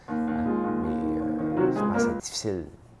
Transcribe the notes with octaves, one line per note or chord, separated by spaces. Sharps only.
D#2
D#2
G#3 F4
D#2
D#2
D#3
D#2
D#3
F4
C3 F#3 F#4
C#2 G#3 G#4
C#2 A#3 A#4